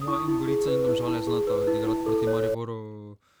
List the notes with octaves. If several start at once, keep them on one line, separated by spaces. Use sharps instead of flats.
D#6
E4 C#6
E4
G#4
B4
E4
E4
G#4
B4
E4
E4
A4
C#5